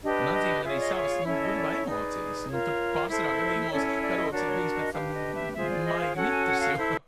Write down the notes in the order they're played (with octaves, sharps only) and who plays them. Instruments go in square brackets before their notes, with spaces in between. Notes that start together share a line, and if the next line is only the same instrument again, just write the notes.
[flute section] D4 G4 B4 D#5
D#5
F4 G#4 C#5 E5
D5
D#5
E5
F5
C#4 E4 A4 C#5 E5
D#5
D5
C#5
D#4 G#4 B4 D5
F4 A#4 C#5
E4 A4 C5
C#4 E4 A4 C#5 D5
C#5
D5
E5
D#5
D4 F#4 A#4 C#5 D5
C#5
D5
D#5
D4 G4 B4 F5
D#5
E5
F4 G#4 C5 E5
D5
D#5
F5
C#4 F#4 A4 C#5 F#5
G#5
F#5
F5
E4 A4 C5